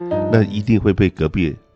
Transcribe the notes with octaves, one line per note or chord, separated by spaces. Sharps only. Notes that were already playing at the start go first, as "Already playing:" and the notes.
Already playing: F3
G2 D#4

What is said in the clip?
那一定会被隔壁